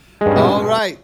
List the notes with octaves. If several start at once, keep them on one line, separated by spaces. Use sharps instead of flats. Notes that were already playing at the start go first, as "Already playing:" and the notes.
G2 B2 G#3 C#4